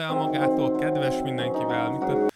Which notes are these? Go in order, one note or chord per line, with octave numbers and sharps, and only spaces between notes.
C3 D#3 F#3 C4
C4
C3 F#3
C4
F#2 E3 C#4
D#4
F#4
G#2 F#3 F#4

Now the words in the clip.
el magától, kedves mindenkivel. Mint a,